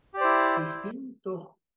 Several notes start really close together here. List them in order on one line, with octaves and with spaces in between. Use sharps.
G4 D5 C5 E4